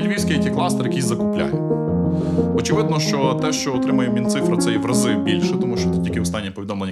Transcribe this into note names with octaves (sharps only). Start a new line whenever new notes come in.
G#3
F2
G#3
C3
G#3
F3
G#3
G#3
F4
D#3
A#3
F2
D#3
F2
A#3
A#3
D#3
D#3
G#3
D#3
C4
C4
C4
G#3
G#3
G#3
F3
C#4
C#4
G#3
C#4
F3
F#3
F#3
F2
F2
F2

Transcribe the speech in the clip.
Львівський it кластер який закупляє. Очевидно, що те, що отримує Мінцифра, це є в рази більше, тому що тільки останнє повідомлення,